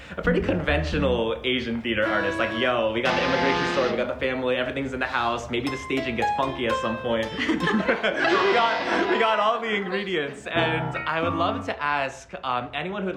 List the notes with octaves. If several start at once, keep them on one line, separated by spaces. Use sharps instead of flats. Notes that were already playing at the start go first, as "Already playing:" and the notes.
F3 A3
G1 D#3
E2
D#2
D#2 F#3
E4 C#5
D#2 F3 G#3 B3 C4 D5
C6
E4
G#5
F4
C5
A4
C5
B4 F5
C2 A#3 E4 A#4 G#5 F#7
E6 F6 A#6 C#7 D#7
F#2 C#6 D6 E7